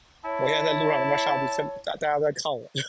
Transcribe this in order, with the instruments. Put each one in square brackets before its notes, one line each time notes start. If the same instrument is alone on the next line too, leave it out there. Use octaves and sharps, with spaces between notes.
[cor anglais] E4 [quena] C#5 [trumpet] A5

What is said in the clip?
我现在在路上他妈刹不住，大大家在看我，